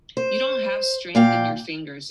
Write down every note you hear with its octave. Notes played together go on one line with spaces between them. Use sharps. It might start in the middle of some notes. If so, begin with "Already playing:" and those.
C5
A#2 F5 G5